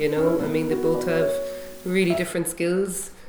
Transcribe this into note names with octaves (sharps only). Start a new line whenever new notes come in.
C#4
E4
B3
F#4
G#4
B4
C#5
C#5
E5